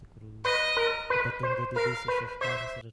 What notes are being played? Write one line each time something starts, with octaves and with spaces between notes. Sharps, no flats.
B4 D#5
A#4
B4
C5
A#4 F5
B4
C5 E5